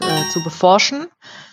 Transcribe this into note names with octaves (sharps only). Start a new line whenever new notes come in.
F#4
G5
A#5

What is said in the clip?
äh, zu beforschen.